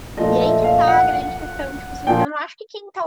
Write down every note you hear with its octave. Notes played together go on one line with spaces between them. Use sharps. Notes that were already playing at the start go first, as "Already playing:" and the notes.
A#2 F3 A3 D#5
E5
F5
F#5
A#2 F3 G5